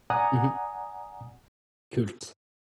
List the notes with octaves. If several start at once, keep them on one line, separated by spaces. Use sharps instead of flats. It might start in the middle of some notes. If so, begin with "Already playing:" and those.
D5 F#5 G#5 A#5 D#6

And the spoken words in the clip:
Mm -hmm. Kult.